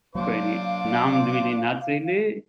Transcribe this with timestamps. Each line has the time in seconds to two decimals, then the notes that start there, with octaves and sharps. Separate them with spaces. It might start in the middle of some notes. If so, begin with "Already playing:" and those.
0.15 F#3 A#3 D4 C5 F5 D6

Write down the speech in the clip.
თქვენი ნამდვილი ნაწილი,